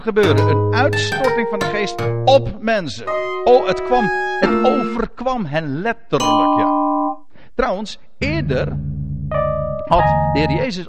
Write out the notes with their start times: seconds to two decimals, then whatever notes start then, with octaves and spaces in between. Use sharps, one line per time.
0.23 G#2
0.38 B4
0.93 A5
1.12 G5
1.24 A#4
1.61 F4
1.98 A#2
3.07 F#4 D#5 C6
3.48 E4
3.92 G#5
4.43 A3 A#3 F4 E6
6.20 D4 D#5 G5 B5 C6
8.21 C#2 F#2 D3
9.31 D5 D#5
9.98 D1 E2 D#5 G#5 A#5